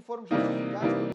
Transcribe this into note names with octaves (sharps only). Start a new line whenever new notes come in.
C3 E3 G3 A#3 D#4
C3 E3 G3 A#3 D#4